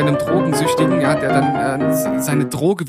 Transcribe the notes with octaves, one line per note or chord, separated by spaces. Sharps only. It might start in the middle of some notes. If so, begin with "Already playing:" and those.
D2 C5
D5
C3 D#3 D5
C5
D2 G#4
B4
C3 D#3 C5
D5
D2 D#5
D#5
C3 D#3 F5
G5
D2 F5
C3 D#3 D#5
C2
B2